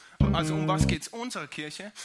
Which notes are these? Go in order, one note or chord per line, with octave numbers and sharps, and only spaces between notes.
C#2 G3
D#3
C2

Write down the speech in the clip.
Also um was geht es unserer Kirche?